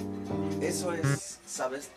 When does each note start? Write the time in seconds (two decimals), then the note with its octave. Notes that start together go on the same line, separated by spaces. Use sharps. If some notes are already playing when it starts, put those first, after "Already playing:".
Already playing: G2 G3 A#3 F4 G#4
0.29 G2 D#3 G3
1.03 C#3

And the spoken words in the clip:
eso es, ¿sabes?